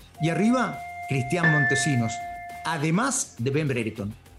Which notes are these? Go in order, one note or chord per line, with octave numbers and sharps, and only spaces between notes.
F5
A6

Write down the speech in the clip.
Y arriba, Cristian Montesinos, además de Ben Brereton.